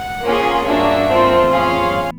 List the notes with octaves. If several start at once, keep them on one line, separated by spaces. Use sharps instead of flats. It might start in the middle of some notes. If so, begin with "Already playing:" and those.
Already playing: F#5
A#3 C#4 F4 G#4
A#3 D4 F#4 E5
C4 F4 A4
C#4 F4 G#4 F5